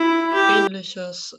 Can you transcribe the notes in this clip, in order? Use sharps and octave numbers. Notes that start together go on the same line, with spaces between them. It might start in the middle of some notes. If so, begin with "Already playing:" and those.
Already playing: E4
G4